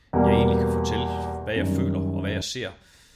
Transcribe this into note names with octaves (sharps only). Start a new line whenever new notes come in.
E2 B2 G3 A#3
F#2 D#3 G3